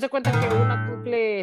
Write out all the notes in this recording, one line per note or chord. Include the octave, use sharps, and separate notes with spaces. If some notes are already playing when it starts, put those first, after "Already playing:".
B2
D#3
G2
A2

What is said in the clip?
de cuenta que una cumple